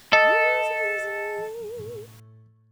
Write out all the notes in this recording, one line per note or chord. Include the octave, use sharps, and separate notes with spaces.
A4 D#5